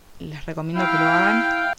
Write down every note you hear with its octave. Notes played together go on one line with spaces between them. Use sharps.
E4 F5 G5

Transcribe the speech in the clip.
les recomiendo que lo hagan.